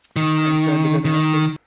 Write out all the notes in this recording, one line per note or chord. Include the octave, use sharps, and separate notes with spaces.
D#3
D#3